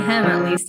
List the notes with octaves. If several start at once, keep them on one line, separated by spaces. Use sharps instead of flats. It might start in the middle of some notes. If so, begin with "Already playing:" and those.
Already playing: C#3
F3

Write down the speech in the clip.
him at least